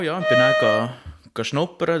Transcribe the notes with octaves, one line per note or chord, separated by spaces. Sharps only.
D#5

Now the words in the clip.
ja. Ich bin dann schnuppern.